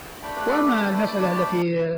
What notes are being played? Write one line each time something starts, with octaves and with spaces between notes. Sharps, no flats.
A3 D4 G5 B5
G4 B4
A4 D5
A3 D4 B4 E5
G5 B5
A3 D4 A5 D6
A5 D6
G5 B5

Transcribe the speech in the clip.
وأما المسألة التي